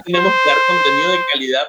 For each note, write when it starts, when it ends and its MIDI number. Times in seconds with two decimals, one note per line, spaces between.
0.15 1.33 72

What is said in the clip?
tenemos que dar contenido de calidad,